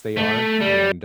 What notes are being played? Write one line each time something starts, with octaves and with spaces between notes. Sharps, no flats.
A3
G3